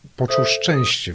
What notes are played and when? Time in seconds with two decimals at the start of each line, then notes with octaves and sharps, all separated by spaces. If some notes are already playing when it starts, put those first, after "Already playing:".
0.28 A4 C5 E5 D#6
0.73 D#6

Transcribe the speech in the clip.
poczuł szczęście.